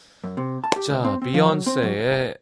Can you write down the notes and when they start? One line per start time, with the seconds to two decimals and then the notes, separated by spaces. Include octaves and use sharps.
0.24 F#2
0.37 C3
0.64 A5
0.76 G4
0.90 C#2
1.04 C4
1.22 C4
1.34 F3
1.52 F#3
1.66 C4
1.83 F#3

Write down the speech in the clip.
자, 비욘세의